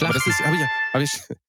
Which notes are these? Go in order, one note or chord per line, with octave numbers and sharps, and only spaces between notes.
D6
F6
C6
A5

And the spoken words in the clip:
Aber das ist, habe ich, ja- habe ich,